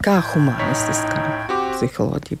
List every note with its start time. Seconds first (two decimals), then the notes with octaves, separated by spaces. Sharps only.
0.15 A2 G5 G#6
0.59 A1 D#4 C#5 B6
1.49 C4 F#4 G4 D6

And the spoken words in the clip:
kā humanistiskā psiholoģija,